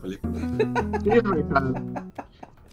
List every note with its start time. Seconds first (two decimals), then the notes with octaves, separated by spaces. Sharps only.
0.24 E2 A#3
0.43 B3
0.53 B2
0.62 B3
0.80 E2 G#3
1.08 B2
1.38 E2 F#3
1.65 B2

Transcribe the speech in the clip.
película. sí.